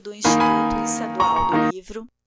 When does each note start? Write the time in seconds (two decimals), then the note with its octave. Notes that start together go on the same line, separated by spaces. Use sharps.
0.24 D#3 A#3 D#4 G#5 B5
0.40 G#5 B5
1.20 A#5 C#6
1.36 A#5 C#6
1.52 D#3 A#3 D#4